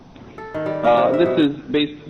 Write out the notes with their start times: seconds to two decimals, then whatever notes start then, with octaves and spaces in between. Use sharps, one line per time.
0.38 A4
0.54 D#3
0.66 G3
0.84 A#4
0.97 C3
1.14 E5
1.25 B2